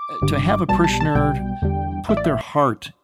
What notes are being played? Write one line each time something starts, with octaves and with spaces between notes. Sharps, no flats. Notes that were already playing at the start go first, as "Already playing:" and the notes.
Already playing: D6
G1 G2 D3
B1 B2 G3 A5
A5
A5
B1 B2 G3 G5
E2 D3 G3
A1 A2 E3 E5
D5
E5